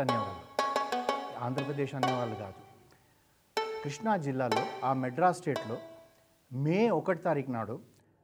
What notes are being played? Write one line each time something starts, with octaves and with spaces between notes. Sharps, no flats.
C#4
C#4
C#4
B3
C#4
C#4
F#4
G4
A4
A4
G4
E4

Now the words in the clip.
అనేవాళ్ళు ఆంధ్రప్రదేశ్ అనేవాళ్ళు కాదు. కృష్ణా జిల్లాలో ఆ మెడ్రాస్ స్టేట్లో మే ఒకటి తారీఖు నాడు